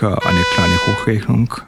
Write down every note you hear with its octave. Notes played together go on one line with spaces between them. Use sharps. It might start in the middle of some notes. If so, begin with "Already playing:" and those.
B4